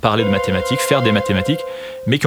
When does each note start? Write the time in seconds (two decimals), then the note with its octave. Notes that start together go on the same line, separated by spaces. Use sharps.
0.19 B4 C5 F5 C6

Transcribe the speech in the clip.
parler de mathématiques, faire des mathématiques, mais qui